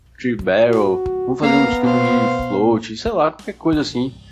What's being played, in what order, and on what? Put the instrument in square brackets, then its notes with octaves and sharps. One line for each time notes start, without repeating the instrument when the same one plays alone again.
[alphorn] F#4
[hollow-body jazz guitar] A#3 [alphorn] B3 [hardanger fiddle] F5 A#5
[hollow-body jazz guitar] B2 [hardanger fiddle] C5 F5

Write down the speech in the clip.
tree barrel, vamos fazer um estudo de float, sei lá, qualquer coisa assim